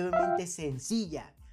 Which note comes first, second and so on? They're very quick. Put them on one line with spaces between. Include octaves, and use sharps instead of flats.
E5 F5 F4 G5